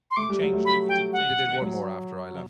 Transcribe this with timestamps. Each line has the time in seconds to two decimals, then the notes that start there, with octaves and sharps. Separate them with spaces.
0.11 C6
0.16 A3 D6
0.29 G3
0.41 F#3
0.53 A3
0.65 B5
0.89 G5
1.13 F#5
1.61 F#3